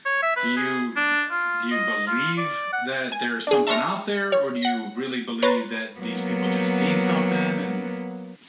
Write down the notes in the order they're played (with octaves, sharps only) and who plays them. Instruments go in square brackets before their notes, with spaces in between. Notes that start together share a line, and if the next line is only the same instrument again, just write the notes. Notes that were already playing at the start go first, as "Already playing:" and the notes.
[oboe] C#5
E5
B4
G#4
D4
F4
D#5
F4
D5
F#5
[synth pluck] G#5
D4 G#4
E5 A5 C6 C#6 F6 A#6
C#5
F#5 A#6
B4 C#5 A#5 C6 A6
[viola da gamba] F#3 A#3 B3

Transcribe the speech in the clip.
do you do? You believe that there's something out there, or do you really believe that these people just seen something and